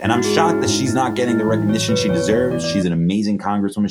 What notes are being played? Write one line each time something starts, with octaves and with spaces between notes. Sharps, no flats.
G#2 E4
F#4
G#3 G#4
F#4
C#4 E4
G#2
G#2 E4
G#3
G#3 E4
A1
F#3 C#5
F#1 B4
E2 C#5
E2
E2 D5
D5